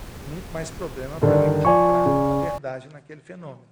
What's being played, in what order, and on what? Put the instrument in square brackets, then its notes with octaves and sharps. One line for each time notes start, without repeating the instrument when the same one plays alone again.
[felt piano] G2 D3 D#3
[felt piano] F3 [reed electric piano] D5 G#5 C#6
[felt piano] C#3